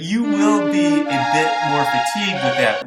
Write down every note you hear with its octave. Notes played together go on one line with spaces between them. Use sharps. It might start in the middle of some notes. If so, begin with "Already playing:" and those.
D4
F5 G#5 A#5
C#5 F#5 G5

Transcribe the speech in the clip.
you will be a bit more fatigued with that